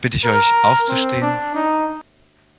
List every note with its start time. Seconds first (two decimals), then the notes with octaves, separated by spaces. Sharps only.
0.24 A#4
0.89 C4
1.21 D4
1.55 D#4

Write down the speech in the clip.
bitte ich euch aufzustehen.